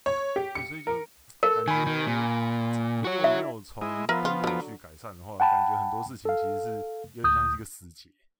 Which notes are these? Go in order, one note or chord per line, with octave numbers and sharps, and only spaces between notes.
C#5
G4
C#7
A#4
A4 A#4
D#3 G#5 B5
D#3
A#2
F#4 C#5
E4 E5
G#3 E4 D#5
F3 B3 A#4 B4 E5
F4
D3 F#3
F#5 G5 A5 B5
A4 F5
D2 D#6 G6